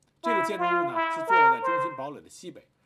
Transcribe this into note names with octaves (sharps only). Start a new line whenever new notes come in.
E4
F4
E4
A#4
C5